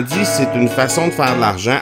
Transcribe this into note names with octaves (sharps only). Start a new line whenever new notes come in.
A2 D3 F#3 A#3 C#4 E4
F#4
C#4 C#5
E2 C4 G4 F5 G#5